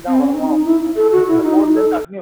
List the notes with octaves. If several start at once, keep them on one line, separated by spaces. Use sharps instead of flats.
C4
C#4
D#4
E4
A4
F#4
E4
D#4
D#4
A4